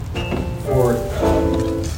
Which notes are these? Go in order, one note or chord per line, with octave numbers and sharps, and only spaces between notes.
A#2 F3 E7 F7
G4 G#4 D5
C4 C#4 E4 A4 B4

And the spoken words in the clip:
four um,